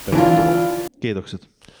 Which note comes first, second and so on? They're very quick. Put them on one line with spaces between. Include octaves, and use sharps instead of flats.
E3 D4 F4